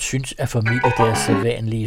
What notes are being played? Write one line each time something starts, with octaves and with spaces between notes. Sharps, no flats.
F#6 G#6 B6 C#7 D7
B4 G5 A5 A#5
D5 G5 A#5 B5 D6
C#2
G2 G3 C#4